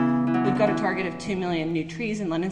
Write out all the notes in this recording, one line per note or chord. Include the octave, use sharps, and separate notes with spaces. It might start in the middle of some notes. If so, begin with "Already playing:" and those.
Already playing: C#3 E3 B3
E3
F#3
D3
D3
E3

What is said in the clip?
We've got a target of 2 million new trees in London.